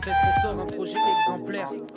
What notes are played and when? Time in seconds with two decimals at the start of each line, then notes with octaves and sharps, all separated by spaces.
0.10 G5
0.96 A5